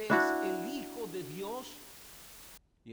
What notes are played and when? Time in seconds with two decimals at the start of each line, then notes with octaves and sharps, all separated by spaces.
0.10 D4 E4 F#4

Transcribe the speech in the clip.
es el Hijo de Dios? Y